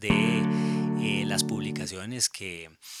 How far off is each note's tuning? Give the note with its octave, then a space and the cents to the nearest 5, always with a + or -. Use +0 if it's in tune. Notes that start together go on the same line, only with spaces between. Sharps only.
D3 +0 F#3 +0 A3 +30